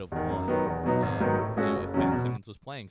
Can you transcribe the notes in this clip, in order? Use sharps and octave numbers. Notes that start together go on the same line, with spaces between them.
E2 D#3
F#2
D#3 F#3 B3
E2
B2 F#3 B3 D#4
G#1
G#2 D#3 F#3 B3
A2
G#3 C#4 F#4 A4
F#1
E2 C#3 F#3 C#4
B2